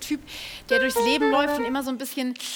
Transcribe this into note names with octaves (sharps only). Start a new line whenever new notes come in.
C5
A#4
A4
D4
D4
A#4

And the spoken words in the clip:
Typ, der durchs Leben läuft und immer so ein bisschen